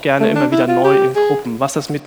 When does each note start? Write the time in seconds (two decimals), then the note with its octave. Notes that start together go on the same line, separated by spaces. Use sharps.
0.20 A3
0.36 D4
0.52 E4
0.68 F4
0.84 G4
1.16 G#4